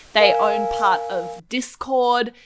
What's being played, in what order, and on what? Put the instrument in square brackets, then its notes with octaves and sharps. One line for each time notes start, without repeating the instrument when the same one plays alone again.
[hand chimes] A#4 F5 G#5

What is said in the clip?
They own part of Discord.